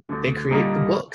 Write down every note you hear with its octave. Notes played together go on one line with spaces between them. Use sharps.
D2 D3
A#2 D3 G3 A#3 D#4